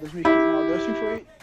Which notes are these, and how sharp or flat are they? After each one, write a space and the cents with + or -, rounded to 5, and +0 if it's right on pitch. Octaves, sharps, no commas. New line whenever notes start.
E4 -15 G4 +0